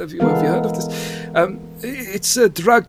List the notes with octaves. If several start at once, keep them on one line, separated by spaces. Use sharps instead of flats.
E3 G#3 B3 A4 A#4 F5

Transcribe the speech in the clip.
have you have you heard of this? Um, it's a drug